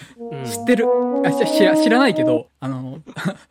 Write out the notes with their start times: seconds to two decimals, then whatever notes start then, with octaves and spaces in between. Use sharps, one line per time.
0.18 A#3
0.81 B3
1.12 C#4
1.42 D#4
2.05 D#4